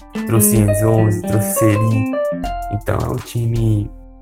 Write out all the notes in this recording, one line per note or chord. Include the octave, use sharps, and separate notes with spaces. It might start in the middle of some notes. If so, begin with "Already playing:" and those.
A3
G#3
D#5
F3
G3
C#5
C5
C4
D5
F2
F5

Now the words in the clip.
trouxe Enzo 11, trouxe Seri. Então é um time